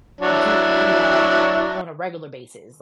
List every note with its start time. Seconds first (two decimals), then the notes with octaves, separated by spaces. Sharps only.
0.21 F#3 D4 E4